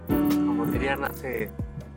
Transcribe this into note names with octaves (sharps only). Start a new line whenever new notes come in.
D3 F#3 D4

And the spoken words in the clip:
Como dirían hace,